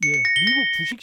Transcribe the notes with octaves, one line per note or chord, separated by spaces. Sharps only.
C#7
C#7
A#6
G7
A#6